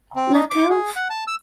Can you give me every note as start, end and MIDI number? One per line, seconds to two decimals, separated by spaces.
0.16 0.32 60
0.33 0.44 63
0.51 0.68 86
0.70 0.90 68
0.96 1.08 78
1.10 1.24 81
1.27 1.35 88